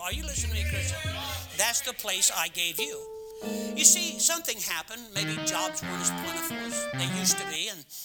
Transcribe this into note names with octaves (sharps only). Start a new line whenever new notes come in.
B1
D#2
F#2
F2
A4
G#2 A#3 A5
D#3
D#4
F2
E4
A#3
D5
C3
F#3
G4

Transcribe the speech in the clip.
Are you listening to me, Christian? That's the place I gave you. You see, something happened. Maybe jobs weren't as plentiful as they used to be, and